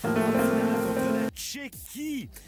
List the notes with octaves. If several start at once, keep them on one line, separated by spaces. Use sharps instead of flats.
A2 F3 A#3
A3
A3
C4
A#3
A3
A#3
C4
A3